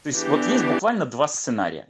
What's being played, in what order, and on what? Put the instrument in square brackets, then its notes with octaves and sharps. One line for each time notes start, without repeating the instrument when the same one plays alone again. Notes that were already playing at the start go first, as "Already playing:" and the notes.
[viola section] E3 B3 D4 G4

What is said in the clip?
То есть вот есть буквально два сценария.